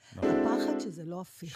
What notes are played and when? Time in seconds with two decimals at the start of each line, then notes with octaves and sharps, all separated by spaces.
0.22 G#3 C4 D4 E4 F#4 A4